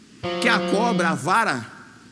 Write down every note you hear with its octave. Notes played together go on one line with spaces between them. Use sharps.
F3 F#3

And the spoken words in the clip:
que a cobra, a vara